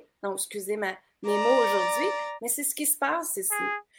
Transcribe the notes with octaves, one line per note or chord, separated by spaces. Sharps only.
D5 A#5
G#4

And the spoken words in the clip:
Donc, excusez mes mots aujourd'hui, mais c'est ce qui se passe ici.